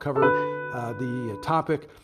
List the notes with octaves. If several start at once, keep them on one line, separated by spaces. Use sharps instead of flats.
A4
D3 B4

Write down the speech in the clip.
cover uh, the topic